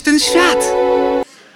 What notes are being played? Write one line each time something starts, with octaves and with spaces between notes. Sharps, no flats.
C#4 F#4 A4 B4